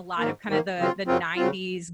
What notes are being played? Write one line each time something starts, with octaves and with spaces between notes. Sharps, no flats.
G#2 D#3 A#3
G#2 D#3 A#3
F#2 C#3 F#3 C4 F4
F#2 C#3 F#3 C4 F4
C#3 F#3 C4 F4